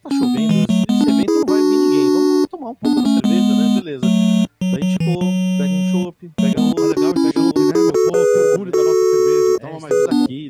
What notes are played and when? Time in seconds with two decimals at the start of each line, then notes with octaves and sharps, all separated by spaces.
0.11 C#4
0.23 B3
0.37 A3
0.49 E3 G#3
0.69 F#3 A3
0.89 G#3 B3
1.01 D4
1.08 A3 C#4
1.28 E4 G#4
1.48 D4 F#4
2.85 B3 D4
2.97 B3
3.05 A3 C#4
3.24 G#3 B3
4.03 F#3 A3
4.61 F#3
4.82 F#3
5.00 E3
5.21 F#3
6.38 F#3 A3
6.57 G#3 B3
6.77 E4 G#4
6.97 D4 F#4
7.16 C#4 E4
7.36 C#4 E4
7.56 D4 F#4
7.75 E4 G#4
7.94 F#4 A4
8.14 G#4 B4
8.73 F#4 A4
9.91 G#4 B4
10.11 B3 D4